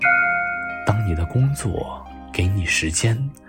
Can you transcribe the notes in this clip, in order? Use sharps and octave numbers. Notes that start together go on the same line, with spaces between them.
F5 F6 F#6 C7 C#7 D#7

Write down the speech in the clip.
当你的工作给你时间，